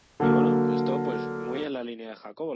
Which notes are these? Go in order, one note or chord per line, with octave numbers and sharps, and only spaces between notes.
D3 F#3 A#3